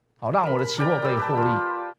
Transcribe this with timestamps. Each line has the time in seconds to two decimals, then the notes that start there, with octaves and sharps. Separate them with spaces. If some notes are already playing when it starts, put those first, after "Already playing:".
0.43 A#4 B5
0.59 B5
0.77 A#4 D5 G5 A#5
1.02 G3 E6
1.17 G4 B4 A5
1.37 F4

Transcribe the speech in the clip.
好，让我的期货可以获利。